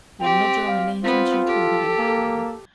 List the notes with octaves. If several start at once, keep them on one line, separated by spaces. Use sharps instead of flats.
C4 G4 G5
F5
B3 C4 F4
G4 A4
A#3